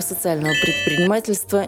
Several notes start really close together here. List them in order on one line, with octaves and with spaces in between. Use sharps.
B6 A6 G7 E7 F#7